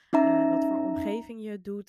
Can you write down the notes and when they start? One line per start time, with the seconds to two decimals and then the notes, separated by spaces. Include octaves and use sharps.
0.13 C#4 D#4 E5 A#5